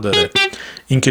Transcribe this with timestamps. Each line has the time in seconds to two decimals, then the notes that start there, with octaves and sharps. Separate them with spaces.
0.13 G#4
0.36 G4